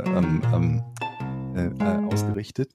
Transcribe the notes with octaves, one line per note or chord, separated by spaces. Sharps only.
F#3
D#3
A#2
A5
C2
G#3
G#2